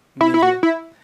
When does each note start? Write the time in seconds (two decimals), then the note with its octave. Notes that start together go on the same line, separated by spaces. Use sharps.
0.21 E4
0.34 E4
0.43 F#4
0.63 E4